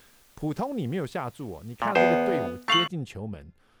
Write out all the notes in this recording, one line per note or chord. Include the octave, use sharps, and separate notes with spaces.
A#2
E2 B3 C5
A3 F5 C#6 F#7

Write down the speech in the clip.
普通你没有下注哦，你看到这个队伍接近球门。